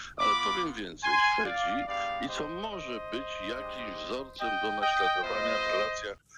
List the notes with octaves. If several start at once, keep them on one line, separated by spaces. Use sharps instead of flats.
B3 F4 B5 D6
G#5 C6
D5 F5
G#3 B3 D4 G4 D5 F5
C5 D#5
C5 D#5
G#3 D4 G4
D#5 G5
D#5 G5
G3 B3 F4 C5 D#5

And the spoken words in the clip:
ale powiem więcej, Szwedzi i co może być jakimś wzorcem do naśladowania w relacjach